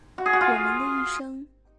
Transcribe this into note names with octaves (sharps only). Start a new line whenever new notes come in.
F#4
G#4
F#4
F4